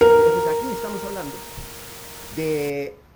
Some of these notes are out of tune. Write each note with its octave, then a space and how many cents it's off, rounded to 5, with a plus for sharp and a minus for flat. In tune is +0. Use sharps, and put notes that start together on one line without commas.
A#4 -5